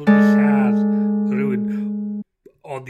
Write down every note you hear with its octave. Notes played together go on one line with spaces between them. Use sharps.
G#3 A4 D5